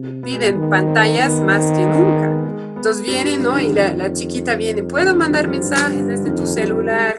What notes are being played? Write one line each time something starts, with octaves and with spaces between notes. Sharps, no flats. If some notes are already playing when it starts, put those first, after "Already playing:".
Already playing: C3
B2 B3
G#3
B3
D#3 B3
C4
D#3 B3
C4
B3
G#3
G#3
B3
G#3
B3
G2 G3
G3
F3
D3
D#3
F2
D3
D#3
G3
F3
G2 F3
D3
F2 D#3
F2 G3
G#3